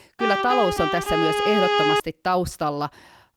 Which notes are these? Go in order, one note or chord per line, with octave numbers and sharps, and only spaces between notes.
G4
G#4
G4
G#4